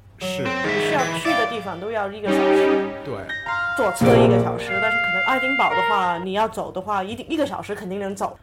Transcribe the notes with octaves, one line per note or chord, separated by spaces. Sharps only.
F#3
C4
G#2 D#3 E5
E3 B4
E4 D5 F5 G5
G3 C#4 D#4 G4
G6 A#6
F5 A#5 C6
A#1 C3 F3 A3 A#3 D5
F5
A#4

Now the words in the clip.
是。你需要去的地方都要一个小时。对。坐车一个小时，但是可能爱丁堡的话，你要走的话，一定一个小时肯定能走。